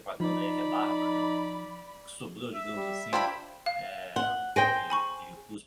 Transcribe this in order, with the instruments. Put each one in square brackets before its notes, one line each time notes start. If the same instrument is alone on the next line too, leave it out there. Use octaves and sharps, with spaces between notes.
[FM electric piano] F3 [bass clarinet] D#4 [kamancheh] D5 B5
[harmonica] E5
[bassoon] G3
[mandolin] D4 E4 B5 [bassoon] F4 [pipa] G4 C5
[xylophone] F5
[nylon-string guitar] F#5 [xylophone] C6
[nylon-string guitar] G#4 C5 G5 [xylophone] A#6 D7 D#7
[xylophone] G#5 B5 C#6